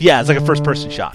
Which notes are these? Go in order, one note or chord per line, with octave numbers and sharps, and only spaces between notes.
D3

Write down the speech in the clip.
yeah, it's like a first person shot.